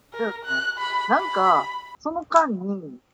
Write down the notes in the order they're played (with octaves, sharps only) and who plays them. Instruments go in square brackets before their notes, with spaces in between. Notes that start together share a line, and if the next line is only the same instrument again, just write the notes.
[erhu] A#4
F#6
B5
B5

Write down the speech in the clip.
だよね。なんか、その間に、